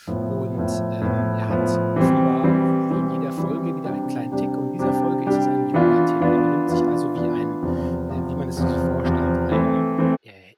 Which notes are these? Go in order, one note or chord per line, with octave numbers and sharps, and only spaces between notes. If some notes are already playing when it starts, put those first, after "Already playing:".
A2 F3 B3
A2 F3 B3
A2 F3 B3
A2 F3 B3
E3 G3 C4
E3 G3 C4
E3 G3 C4
E3 G3 C4
C3 G3 D4 G4
C3 G3 D4 G4
C3 G3 D4 G4
C3 G3 D4 G4
E3 B3 D4 F4
E3 B3 D4 F4
E3 B3 D4 F4
E3 B3 D4 F4
E2 C3 F3
E2 C3 F3
E2 C3 F3
E2 C3 F3
E3 A3 C4
E3 A3 C4